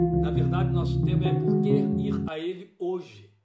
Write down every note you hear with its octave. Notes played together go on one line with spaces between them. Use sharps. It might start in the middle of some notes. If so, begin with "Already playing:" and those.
Already playing: C#2 E3 F4
C#2
C3
C#2
C#2
D#3
C#3 F#4
G#3
C#3
F2